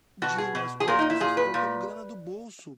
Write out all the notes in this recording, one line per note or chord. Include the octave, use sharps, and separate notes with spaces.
B2 F#4
G#4
B2
G#4
A#2 A#4
D#4
E4
A#2 G#4
B4
A#2